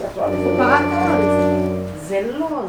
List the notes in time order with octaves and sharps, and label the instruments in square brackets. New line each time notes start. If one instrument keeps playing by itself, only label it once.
[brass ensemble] F#2 [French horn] D4 [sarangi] D5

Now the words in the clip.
ככה. הוא פרק. זה לא, זה...